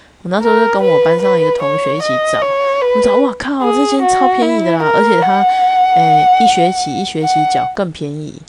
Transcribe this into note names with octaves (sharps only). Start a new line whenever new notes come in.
A#4
B4
B4
C#5
D#5
C#5
B4
G#4
F#4
E4
A#4
F#5
F#5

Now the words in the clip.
我那时候就跟我班上一个同学一起找，我们找，哇靠，这间超便宜的啦，而且他。诶，一学期一学期缴更便宜。